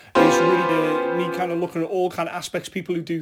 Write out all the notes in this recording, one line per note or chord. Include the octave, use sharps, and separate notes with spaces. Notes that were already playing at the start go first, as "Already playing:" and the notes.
B3 C#4 F4 G4 B4 C5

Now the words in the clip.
is really uh, me kind of looking at all kind of aspects, people who do